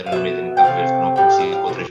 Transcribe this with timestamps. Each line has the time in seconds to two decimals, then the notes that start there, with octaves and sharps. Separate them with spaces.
0.06 F5
0.11 B2 B3 E5
0.57 G5
0.64 C3 F3 A3 C4 F5
1.16 A2 G3 G5
1.29 F5
1.40 E5
1.52 F5
1.68 C3 E3 A3 E5